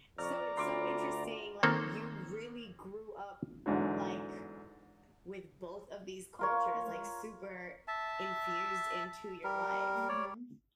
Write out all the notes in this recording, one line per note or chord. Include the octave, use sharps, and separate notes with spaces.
F2 D5 A#5 C#6 F6
D2 F4 B5 C6 D6
D#3 A#3 C4 A4
E2 G#2 D3 F#3
F4 A#4 C#5
E5 A5
G3 A#4
C#5 D5